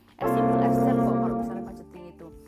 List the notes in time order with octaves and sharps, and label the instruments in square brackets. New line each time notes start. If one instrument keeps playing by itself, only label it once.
[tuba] C2 [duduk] A#3 [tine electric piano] F4 A4 C#5